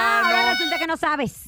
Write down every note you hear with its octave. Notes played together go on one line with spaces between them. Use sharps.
F#5